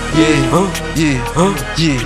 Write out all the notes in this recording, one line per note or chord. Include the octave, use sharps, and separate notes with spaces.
E4
E3